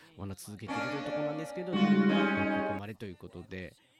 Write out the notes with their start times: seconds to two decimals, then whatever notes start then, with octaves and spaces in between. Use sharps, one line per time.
0.67 A#3 C#4 D4
1.05 D5
1.72 G3 G#3 D#4 F4 F#4
2.09 G3 G#3 C#4 D#4